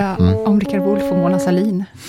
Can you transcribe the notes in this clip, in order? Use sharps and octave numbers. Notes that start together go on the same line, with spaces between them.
A3
C#4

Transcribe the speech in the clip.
höra Mm. om Rickard Wolff och Mona Sahlin.